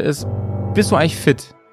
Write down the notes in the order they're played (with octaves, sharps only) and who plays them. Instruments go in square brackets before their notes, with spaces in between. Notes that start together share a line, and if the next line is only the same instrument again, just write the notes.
[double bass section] G1 D2 A#2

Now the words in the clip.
ist, bist du eigentlich fit?